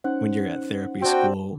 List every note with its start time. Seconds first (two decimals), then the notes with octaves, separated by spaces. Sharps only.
0.04 C#4 D#4 C5 F#5
1.02 C4 D4 F#4 G5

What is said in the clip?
when you're at therapy school.